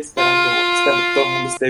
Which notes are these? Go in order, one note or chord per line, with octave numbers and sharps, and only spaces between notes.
F4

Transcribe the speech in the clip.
esperando, aquí esperando que todo el mundo esté